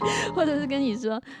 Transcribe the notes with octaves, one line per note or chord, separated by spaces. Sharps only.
E1 G#4 A#5 C6